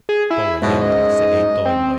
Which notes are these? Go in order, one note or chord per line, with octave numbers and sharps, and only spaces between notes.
G#4
E4
G#2 B2 F#3
F#2 D#5
C4